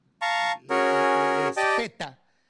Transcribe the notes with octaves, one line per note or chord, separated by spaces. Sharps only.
F5 A5 A#5 C#6
C#4 F#4 G#4 A#4 C#5
G4 D5 D#5 G5 A5